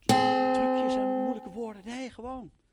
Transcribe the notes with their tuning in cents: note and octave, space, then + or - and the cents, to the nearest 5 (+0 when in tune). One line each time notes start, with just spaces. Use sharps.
C4 -20 G#4 +20